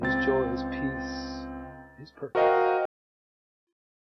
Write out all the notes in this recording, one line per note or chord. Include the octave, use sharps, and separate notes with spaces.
C#2 C4 A6
F#4 A#4 C5 D#5 F5 G5